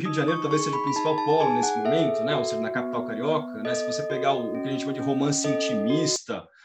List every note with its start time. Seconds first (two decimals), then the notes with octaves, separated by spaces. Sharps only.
0.05 D#4 D#6
0.28 C#6
0.51 G#4 C#6
0.73 B5
0.87 B5
0.96 D#4 A5
1.18 A5
1.30 A5
1.40 G#4 G#5
1.63 F#5
1.85 A4 E5
2.30 F#4
2.75 B3
3.20 B3
3.65 A4 D#5
4.10 F#4
4.55 C#4
4.99 C#4
5.44 A4 D#5
5.90 F#4